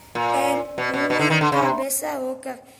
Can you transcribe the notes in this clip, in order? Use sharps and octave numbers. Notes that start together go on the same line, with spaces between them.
A#2
B2
B2
B2
D3
D#3
D3
C#3
C3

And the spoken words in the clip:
é uma cabeça oca